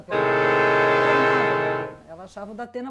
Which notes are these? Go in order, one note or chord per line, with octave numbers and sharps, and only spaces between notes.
A2 C3 D#3 G#3 A4 C5